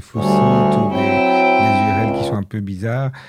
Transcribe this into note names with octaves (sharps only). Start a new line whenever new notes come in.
D2 G3 G#4 C#5
F#3 C4 E4 G5
C#2